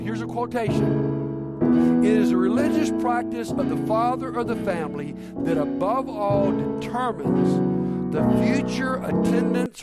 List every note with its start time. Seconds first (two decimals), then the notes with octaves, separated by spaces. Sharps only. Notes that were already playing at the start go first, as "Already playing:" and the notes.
Already playing: E2 B2 A3 E4
0.67 C#2 C#3 A3 E4
1.61 E2 E3 B3 E4
2.55 A2 A3 E4
3.48 E2 C#3 A3 E4
4.42 B1 A2 A3
5.36 E2 E3 C#4 F#4
6.29 C#2 C#3 A3
7.23 E2 C#3 F#3 B3 F#4
8.17 B1 B2 A3 F#4
9.11 F#2 E3 A3 E4